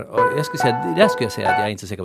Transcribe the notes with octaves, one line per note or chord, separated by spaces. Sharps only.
B4
F#5 A5
B4
F#5 A5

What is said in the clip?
Och jag skulle säga, där skulle jag säga att jag är inte så säker på